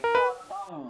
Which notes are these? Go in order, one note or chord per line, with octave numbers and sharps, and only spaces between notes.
A#4
B4